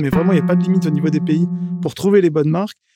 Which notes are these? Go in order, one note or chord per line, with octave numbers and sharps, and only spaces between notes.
F3 F#3